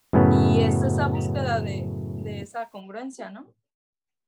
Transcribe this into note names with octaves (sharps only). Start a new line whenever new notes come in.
F#2 A2 C#3 B3